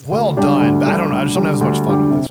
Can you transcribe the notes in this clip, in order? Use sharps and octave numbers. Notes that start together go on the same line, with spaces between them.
D2
D3 G3 D4 G4
D2
D3 G3 D4 G4
D2
D3 G3 D4 G4
D2
D3 G3 D4 G4
C3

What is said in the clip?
well done, but I don't know. I just don't have as much fun with this